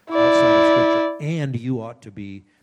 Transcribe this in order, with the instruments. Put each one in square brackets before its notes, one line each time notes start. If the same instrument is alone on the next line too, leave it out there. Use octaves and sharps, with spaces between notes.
[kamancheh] E4 D5